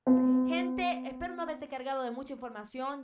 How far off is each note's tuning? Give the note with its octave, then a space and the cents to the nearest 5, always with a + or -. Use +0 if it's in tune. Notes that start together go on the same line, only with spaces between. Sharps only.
C4 -45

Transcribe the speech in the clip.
Gente, espero no haberte cargado de mucha información.